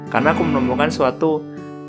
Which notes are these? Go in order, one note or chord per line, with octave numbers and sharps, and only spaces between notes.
F2 G3 A3 B3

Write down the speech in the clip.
Karena aku menemukan suatu